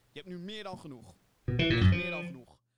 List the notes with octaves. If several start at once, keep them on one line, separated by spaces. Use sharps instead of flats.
B2
E3
A#2
F#2
F3